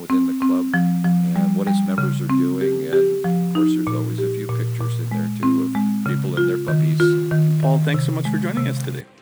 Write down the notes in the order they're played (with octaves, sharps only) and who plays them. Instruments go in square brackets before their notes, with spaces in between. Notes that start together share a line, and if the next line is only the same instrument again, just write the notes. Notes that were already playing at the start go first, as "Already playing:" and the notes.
[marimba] C4
C4
F3
F3
G3
G3
C#3
C4
G4
G4
F3
D#4
A#2
G4
A#2
A#2
G#3
C4
G#3
C#3
F4
D#3
F4
D#3
D#3
C3
G#3
C3